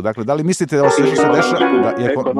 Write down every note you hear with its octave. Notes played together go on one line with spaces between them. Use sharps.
G4 A4 A#4 C#5 A5
D4 A#4 D#5 F#5 A#5
F#4 F5 D6
C#4 F4 F#4 B4 F#5 G#5
C#5